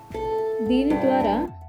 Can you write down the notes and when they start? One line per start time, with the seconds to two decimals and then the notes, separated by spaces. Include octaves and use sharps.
0.14 A4
0.90 G2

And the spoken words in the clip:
దీని ద్వారా